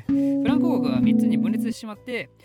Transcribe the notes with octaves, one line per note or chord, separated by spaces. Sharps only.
C#4
B3
A3
B3
A3